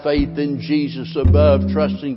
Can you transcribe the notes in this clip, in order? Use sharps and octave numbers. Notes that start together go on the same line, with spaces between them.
E3
F2 G3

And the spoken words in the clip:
Faith in Jesus Above, trusting,